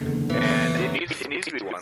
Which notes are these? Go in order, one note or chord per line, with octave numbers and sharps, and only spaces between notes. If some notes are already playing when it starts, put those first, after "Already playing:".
Already playing: F#1 E2 D3
E3
F#3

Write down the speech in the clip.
and it needs it needs to be one.